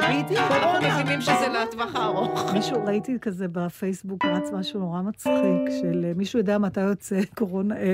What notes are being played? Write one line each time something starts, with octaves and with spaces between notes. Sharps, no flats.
D3 D#3 B4 F5 G5
B2 D4 F#4 A#4 G5 G#5
G3 G#3 G#4 A4
D#3 F4 F#5
F4 G5
A3 B3 F#4 G4 C5
D#3 E3 F#4 G4
D4 B5
C4 D5 A5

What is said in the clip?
בדיוק. קורונה. אנחנו מבינים שזה. לטווח הארוך. מישהו, ראיתי כזה בפייסבוק, רץ משהו נורא מצחיק, של אה, מישהו יודע מתי יוצא קורונה,